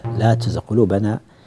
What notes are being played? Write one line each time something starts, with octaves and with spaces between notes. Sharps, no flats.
A#2